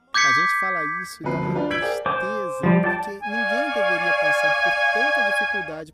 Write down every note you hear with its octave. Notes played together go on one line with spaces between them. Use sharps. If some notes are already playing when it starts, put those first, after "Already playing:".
D6 G6 G#6 B6 C#7
F#1 D2 F3 C4 B4 C7
D2 F3 G3
D4 F4 B4 D5 F5
E6 G6 G#6 B6 D7 F#7
G#4 A#4 C5 D5 F5 G5
C5 G#5 D6
F3 G3
D5 G5 A5
D5 F5 G#5 C#6